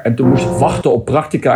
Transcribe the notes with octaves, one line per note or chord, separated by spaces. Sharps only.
B1 A#2 F3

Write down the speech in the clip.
en toen moest ik wachten op practica...